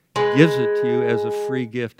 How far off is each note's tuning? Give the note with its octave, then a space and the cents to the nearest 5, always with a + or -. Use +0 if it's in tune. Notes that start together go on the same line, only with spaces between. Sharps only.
G#3 +0 B4 +0